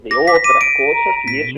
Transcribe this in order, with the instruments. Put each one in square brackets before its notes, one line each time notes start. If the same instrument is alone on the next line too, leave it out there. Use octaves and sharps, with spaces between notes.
[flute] D6 [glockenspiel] A#6
[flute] D6 [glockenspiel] B6
[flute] D6 [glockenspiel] D#7
[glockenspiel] D7
[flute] A#5
[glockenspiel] B6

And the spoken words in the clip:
de, otras cosas y eso